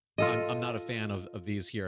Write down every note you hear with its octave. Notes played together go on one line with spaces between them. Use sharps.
F4 A4 D#5